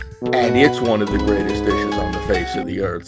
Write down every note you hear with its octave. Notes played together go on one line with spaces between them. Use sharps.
B2
F#4 F#5
B4 B5
C#5 C#6
G#2 B4 B5
B5
G#4 G#5
B4 B5
C#5 C#6
G#4 G#5
G#4 G#5
F#4 F#5